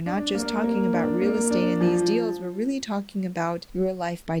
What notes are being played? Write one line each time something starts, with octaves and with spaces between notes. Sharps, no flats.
D4
A#3
A#3
D4
A#3
D4
F3